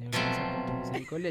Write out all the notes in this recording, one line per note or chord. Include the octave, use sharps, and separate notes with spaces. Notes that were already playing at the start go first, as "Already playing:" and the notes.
B2 F3 F#3 A3 C4